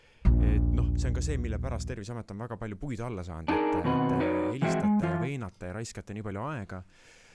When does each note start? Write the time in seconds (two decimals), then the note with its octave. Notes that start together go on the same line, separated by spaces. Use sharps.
0.25 A#1 D#2
3.48 D4 D#4 F4 G#4 A#4
3.84 B2 D#3 C4 F#4 B4
4.20 D#4 F#4 B4 C#5 D5
4.62 E3 F3 G#3 C4 F#4 E5
4.83 G#3
5.02 E3 F4